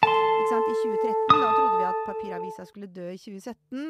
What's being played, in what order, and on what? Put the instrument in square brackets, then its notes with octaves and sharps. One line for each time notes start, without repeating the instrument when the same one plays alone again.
[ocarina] A4 [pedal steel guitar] A5 C6
[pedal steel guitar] A5 D#6